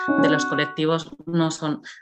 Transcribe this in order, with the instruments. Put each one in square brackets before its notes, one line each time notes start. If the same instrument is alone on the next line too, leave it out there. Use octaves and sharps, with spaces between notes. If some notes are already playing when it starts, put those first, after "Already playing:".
Already playing: [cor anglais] F#4
[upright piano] C#4 D#4
C#4
C4 D4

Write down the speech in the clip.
de los colectivos no son